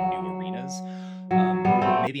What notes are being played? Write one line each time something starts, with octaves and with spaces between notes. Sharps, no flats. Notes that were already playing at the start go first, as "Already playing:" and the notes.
Already playing: F#3
F#3
G3 B3
A3 C4